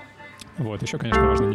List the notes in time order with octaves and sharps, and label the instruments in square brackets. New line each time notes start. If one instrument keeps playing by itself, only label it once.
[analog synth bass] C2 [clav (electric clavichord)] A3 F5 [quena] G4